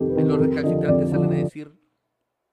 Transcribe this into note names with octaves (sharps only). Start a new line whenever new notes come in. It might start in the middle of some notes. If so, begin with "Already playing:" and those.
Already playing: F2 C3 D#3 G4 A4
B4
C3 D#3 A#4
A4
F2 A#4
D3 F3 D#5
F2 D5
D3 F3